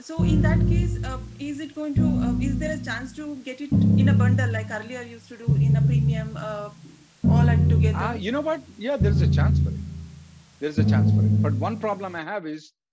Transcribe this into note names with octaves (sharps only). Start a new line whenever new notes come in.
A#1 G#2 F3
A1 A2 F#3 B3
G#2 F3 G#3 C#4
D2 C#3 E3
F2 D3 F#3 A#3
E2 C#3 E3 G3
G#2 E3 A3